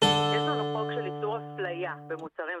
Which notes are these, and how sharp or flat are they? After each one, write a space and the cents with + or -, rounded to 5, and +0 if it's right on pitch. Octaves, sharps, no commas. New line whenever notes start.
D3 +0 A4 +0 A5 +0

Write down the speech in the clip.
יש לנו חוק של איסור אפליה במוצרים